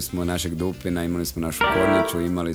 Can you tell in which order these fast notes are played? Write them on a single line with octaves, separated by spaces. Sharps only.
A#4 D5 G4 A3 E4